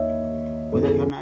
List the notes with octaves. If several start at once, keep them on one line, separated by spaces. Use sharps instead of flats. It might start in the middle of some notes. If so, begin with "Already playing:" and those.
Already playing: D#2 C#5 D#5 E5
F#2 D#3 F#3 B3 E4 A4
G#4
A4